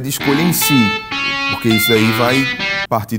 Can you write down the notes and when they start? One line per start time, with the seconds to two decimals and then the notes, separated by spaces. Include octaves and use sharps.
0.21 D#2
0.62 A4
1.12 C#4
1.71 F5
1.95 A2
2.29 B3
2.60 G3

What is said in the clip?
de escolha em si, porque isso daí vai partir